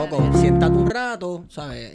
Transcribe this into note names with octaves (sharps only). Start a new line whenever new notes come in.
C#2
F3